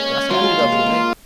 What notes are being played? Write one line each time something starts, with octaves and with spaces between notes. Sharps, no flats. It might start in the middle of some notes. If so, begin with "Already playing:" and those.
Already playing: G#3 A#3 C#4
F#3 F4
G#3
A#3
G#3
A#3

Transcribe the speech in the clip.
Kelas lain juga boleh